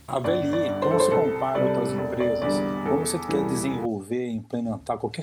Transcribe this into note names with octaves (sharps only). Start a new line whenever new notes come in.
G1 D5
D5
G2 D3
C5
A4
C5
C2 A4
C3 G3 D5
E1 D5
D5
E2 D3 G3 D5
E2 A4
E3 G3